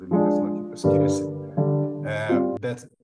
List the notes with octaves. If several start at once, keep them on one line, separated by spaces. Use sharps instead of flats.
F3 G#3 D4
G2 D3 G3 A#3
D3 G3 D4
G3 C4 F4